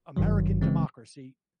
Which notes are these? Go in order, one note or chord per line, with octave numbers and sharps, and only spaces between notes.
G#1 G2 D#3 F#3
C#3 E3 G#3 C4